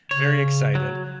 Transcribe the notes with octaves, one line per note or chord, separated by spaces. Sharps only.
C#3 C#5
F#3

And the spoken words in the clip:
Very excited.